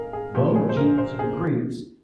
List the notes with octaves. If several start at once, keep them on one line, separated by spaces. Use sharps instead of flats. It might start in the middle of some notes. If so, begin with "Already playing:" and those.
Already playing: G#4 A#4 F5
G#4
A#2 F3 G4
G#4
C5
A#4
C5
G#4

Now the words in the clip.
both Jews and Greeks